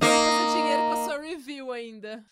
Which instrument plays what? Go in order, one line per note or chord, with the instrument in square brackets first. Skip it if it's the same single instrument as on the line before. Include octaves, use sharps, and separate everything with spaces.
[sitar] A#3 D#4